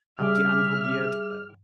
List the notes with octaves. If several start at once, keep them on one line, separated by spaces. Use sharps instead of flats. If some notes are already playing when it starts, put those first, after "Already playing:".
C#3 G3 G#4 E5 D6 F6